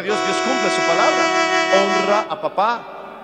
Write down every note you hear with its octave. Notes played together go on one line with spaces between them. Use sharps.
E4 F#4